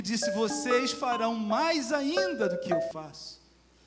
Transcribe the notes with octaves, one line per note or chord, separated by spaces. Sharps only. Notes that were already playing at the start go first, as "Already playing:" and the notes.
D5
D4
A#4
C6
E5
C#5
C5
E5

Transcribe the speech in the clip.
disse: Vocês farão mais ainda do que eu faço.